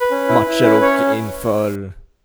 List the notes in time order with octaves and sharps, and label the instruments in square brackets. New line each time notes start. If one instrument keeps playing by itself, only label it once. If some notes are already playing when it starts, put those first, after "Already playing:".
Already playing: [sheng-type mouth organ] B4
C#4
E4
E4
C#4
C#4 C#5